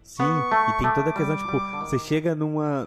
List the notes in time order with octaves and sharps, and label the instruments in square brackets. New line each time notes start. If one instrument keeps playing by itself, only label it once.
[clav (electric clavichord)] B3 [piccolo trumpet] C#6
[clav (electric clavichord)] A3
[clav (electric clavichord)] A3 [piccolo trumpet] D6
[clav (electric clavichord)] G3
G3
D3
D#3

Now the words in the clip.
Sim, e tem toda a questão, tipo, você chega numa.